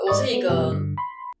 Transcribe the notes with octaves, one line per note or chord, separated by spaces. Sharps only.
G#2 D5 D#5 C#6 D#6 A6
B3
G2 C3 F3 B3 G4
G2 D3
B5 C6